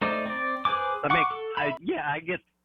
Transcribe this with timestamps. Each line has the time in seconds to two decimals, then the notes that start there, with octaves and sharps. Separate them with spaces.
0.02 A3 D#4 C5 D5 D6
0.26 C4 D5
0.65 G#4 B4 C5 G#5 D6
1.10 F#5 C#6 D6
1.31 A4
1.57 E5 B5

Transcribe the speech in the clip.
That makes, I yeah, I get,